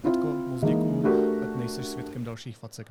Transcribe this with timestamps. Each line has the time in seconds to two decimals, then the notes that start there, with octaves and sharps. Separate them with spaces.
0.04 C4 E4 F4
0.63 E3 G#3 A#3 D#4
1.03 A3 D4 F#4 G4 A#4